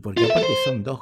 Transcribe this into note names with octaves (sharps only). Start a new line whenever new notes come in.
F4
A4
E5
A4
C5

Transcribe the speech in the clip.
porque aparte son dos